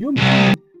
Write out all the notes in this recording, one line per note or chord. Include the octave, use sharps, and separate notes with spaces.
C2